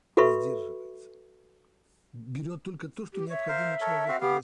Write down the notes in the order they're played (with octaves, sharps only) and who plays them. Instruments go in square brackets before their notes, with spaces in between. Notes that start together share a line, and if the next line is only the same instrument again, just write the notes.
[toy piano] F#4 A4 B4 E5 B5 C#6
[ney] G4
[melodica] C#5 [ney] E5
[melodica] A#4 C5 F5
A4 A#4 C#5
C4 F#4 F5
[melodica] B3 F5 [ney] G4